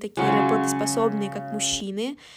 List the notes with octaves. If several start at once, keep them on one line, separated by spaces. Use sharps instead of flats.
C#3 F#3 G#3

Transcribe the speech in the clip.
такие работоспособные, как мужчины.